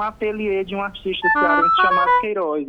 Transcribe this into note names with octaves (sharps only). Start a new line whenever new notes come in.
A5
D4
D4
E6
F#4
C#5
B4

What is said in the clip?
ateliê de um artista cearense chamado Queiroz.